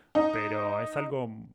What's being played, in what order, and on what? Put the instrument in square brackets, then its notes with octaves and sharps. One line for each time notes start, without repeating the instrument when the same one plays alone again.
[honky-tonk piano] D#4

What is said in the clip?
pero es algo